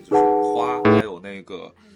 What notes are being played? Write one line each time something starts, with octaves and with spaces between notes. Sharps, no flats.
D#4 G#4 B4 F#5 A5
A2 D#4 G#4 B4